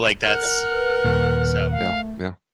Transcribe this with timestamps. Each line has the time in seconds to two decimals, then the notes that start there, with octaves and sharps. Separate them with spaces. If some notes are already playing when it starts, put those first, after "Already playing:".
0.23 A#4 F#5 F6
0.69 B4
1.04 D#2 A#2
1.71 A3 F5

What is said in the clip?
Like that's so. Yeah, yeah.